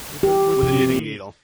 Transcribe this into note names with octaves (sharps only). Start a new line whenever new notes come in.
G4
C3